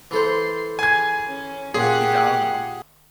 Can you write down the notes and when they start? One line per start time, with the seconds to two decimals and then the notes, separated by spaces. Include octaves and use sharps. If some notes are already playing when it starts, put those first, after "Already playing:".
0.11 E3 A4 C5 C6
0.79 G#4 G#5 G#6
1.28 C#4
1.74 A#2 G4 G#4 F#5